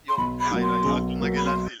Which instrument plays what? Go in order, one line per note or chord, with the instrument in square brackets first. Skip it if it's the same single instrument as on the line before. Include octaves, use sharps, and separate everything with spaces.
[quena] C6
[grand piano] B1 [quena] B5
[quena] B5
[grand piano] B2 F#3 A#3
[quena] C6
[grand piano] B1
B2 F#3 A#3
[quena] B5
C6